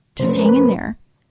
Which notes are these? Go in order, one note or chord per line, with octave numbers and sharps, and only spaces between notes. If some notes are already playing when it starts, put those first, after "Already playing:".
C3 F3 A3 C#4 C5
B4
A#4
B4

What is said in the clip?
Just hang in there,